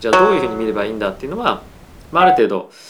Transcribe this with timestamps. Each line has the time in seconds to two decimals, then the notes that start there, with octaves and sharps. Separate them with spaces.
0.13 F#3
2.21 F#5